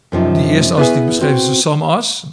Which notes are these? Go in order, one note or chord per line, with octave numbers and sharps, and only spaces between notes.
F#2 C3 F3 D#4
B3 E4 G#4
C4 F#4 G5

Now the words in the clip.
Die mhm. eerste as die ik beschreef is de SAM-as.